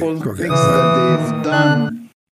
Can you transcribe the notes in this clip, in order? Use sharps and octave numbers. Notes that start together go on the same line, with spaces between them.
C#3 E3 D#6
D#3
D3 D4 F#6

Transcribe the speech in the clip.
Go things that they've done